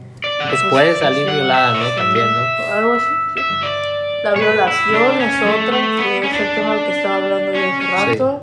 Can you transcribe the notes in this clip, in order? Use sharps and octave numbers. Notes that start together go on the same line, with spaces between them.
D5
F#5
E5
D5
D5
F#5
E5
C#5
D5
E5
E5
E5
D5
C#5
B4
E4
D4
C#4
A3
A3
B3
C#4
D4
C#4
C#4